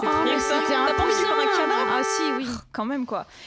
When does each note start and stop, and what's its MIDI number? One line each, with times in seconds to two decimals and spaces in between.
0.01 2.37 67
0.01 2.37 69